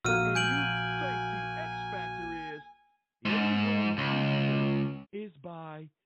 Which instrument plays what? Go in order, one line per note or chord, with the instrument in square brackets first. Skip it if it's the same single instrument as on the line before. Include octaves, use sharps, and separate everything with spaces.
[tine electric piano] A#1 [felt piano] A#3 F#4 [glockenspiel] E6 F6 D#7
[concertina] G#5 [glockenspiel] G6 D7 F#7
[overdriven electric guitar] G#2
C#2